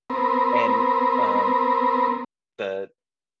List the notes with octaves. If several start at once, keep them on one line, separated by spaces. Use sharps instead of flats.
B3 C4 A#4